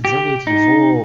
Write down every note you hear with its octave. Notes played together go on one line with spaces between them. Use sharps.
G4
D#4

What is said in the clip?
делают его